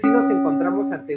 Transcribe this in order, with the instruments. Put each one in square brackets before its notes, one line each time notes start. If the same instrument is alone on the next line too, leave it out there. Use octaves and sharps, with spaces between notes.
[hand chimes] C#4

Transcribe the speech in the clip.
sí nos encontramos ante